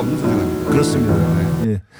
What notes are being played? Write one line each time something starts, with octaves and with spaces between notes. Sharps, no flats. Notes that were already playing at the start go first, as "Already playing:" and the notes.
Already playing: B1 B2 G3 C#4 F#4
B1 A2 F#3
A2 E3 A3 D4 F#4
E1 E2 B2